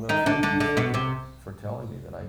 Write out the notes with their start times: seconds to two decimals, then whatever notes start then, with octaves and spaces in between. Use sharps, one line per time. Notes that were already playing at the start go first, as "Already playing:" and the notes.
0.09 D#3 D#4
0.26 D3 D4
0.43 D3 D4
0.60 D3 D4
0.77 B2 B3
0.94 C3 C4